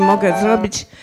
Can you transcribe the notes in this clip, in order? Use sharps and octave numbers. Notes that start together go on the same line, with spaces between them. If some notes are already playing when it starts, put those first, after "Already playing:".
D4 A5
A3
F#3 G5
F#3 F#5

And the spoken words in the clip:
mogę zrobić,